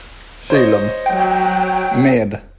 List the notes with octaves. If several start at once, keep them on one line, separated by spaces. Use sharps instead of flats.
C5 C#5 D#5
F#3 G5